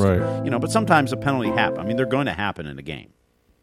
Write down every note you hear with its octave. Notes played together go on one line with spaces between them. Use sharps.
A2 E3 C4 E4
C3 A3 E4 C5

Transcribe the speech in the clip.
Right. You know, but sometimes a penalty happen. I mean, they're going to happen in a game.